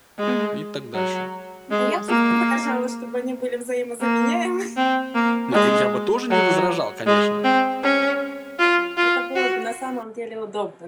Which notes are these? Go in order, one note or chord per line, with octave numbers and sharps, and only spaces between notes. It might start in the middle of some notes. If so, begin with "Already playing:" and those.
G#3
F#3
G#3
A#3
A#3
C4
A#3
G#3
F#3
G#3
C4
C#4
F4
F4
F#4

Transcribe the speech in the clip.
Мгм. и так дальше. А я Ясно. бы выражала, чтобы они были взаимозаменяемы. Нет, я бы тоже не возражал, конечно. Вот, это было бы на самом деле удобно.